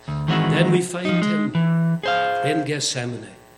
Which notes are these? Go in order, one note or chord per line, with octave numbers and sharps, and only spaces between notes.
D2
D#3 E3 G#3 C4 F#4
F3 D#4
G#3
E3
G#4 C5 F5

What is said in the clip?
And then we find him in Gethsemane.